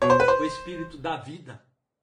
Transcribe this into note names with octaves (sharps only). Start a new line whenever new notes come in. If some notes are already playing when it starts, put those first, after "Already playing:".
B2 C#5
C5
B4
C5